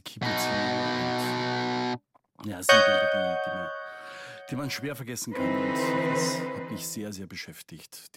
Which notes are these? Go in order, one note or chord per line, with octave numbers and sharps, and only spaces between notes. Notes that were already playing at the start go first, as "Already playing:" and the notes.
B2 D#4
C#5 D#5 F#5 C#6 G6
D3 E3 C4 D#4 B4 C5